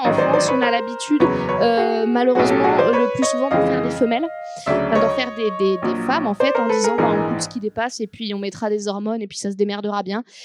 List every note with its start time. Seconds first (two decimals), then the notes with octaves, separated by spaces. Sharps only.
0.05 A1 G#2 D#3 F#3
0.18 C5 D5
0.33 C5 D5
0.48 B4 C#5
0.62 A#4 C5
1.20 F#1 E2 C#3 F#3 B4 C#5
1.49 B4 C#5
1.77 F#4 G#4
2.35 B1 A2 F#3 F#4 G#4
2.50 G4 A4
2.64 F#4 G#4
2.79 C5 D5
2.93 B4 C#5
3.22 C#5 D#5
3.51 F2 C#3 E3 G#3 D#5 F5
4.66 D2 C#3 F#3 D5 E5
4.95 C#5 D#5
5.82 A#1 A#2 F#3
6.40 C5 D5
6.55 A#4 C5
6.69 A4 B4
6.84 G#4 A#4
6.98 A#1 G#2 E3 G#4 A#4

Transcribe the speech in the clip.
En France on a l'habitude malheureusement le plus souvent d'en faire des femelles enfin d'en faire des, des, des femmes en fait en disant bah on coupe ce qui dépasse et puis on mettra des hormones et puis ça se démerdera bien.